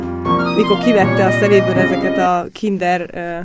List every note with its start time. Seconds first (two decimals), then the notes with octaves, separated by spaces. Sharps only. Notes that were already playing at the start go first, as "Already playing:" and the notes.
Already playing: F2 G3 F4
0.25 C2 C3 F3 A#3 C#6
0.38 F6
0.45 D#6
0.63 C6
0.73 F5
0.82 D#5
1.01 C2 A#2 G3 C#5
1.26 D#5
1.40 C#5
1.51 D#5
1.75 C#2 C#3 G3 C4 F4 D#5
1.89 F5
2.02 D#5